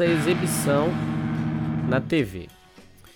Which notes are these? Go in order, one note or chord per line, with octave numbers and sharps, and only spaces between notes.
D#2 A2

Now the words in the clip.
a exibição na TV.